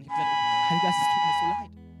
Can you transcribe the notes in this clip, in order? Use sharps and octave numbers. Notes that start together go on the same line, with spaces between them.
G#5 B5